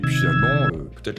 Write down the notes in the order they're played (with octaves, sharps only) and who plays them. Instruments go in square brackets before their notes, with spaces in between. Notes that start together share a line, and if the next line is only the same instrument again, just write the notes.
[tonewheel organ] C3 D#3 E6 G#6